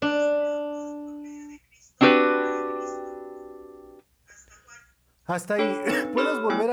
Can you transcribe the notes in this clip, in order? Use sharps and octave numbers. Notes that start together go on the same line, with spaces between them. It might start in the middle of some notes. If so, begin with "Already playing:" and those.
D4
C4 D4 F#4 G4 B4
D4 A4 C#5 G5 B5 D7
C4 D#4 B4
G4 A4 C#5 B5 E6 F6
A3 B3 E4 G5 G#5 E6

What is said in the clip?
Dios creó todo por medio de Cristo y para Cristo. ¿Hasta cuál? Hasta ahí. ¿Puedes volver